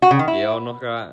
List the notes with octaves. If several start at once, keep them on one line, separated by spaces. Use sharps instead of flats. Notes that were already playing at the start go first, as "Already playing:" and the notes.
F#4
C#3
D#3
E4